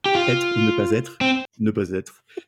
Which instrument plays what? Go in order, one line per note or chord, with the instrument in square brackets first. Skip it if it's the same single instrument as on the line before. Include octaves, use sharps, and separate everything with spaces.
[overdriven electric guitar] G4
F4
C4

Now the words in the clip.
être ou ne pas être, ne pas être,